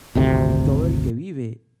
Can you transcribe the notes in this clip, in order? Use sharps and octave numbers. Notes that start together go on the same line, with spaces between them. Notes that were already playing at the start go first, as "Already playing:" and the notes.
G#1 D2 C3